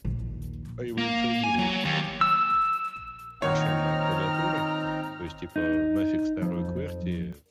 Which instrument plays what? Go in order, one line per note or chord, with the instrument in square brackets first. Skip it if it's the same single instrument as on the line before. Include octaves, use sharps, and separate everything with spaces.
[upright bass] A#1 D#2
[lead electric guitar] A#3
G#5
F#3
D#2
[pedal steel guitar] E6
[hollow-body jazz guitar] A#2 D#3 F#5 [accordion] C4 D#4 [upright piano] C#5 [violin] A#5 F6
[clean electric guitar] D#4
F2